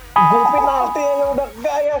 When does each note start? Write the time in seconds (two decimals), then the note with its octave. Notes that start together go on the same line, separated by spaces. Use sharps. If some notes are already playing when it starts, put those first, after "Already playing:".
0.16 G#5 B5 D#6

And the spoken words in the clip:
gol penalti aja udah gaya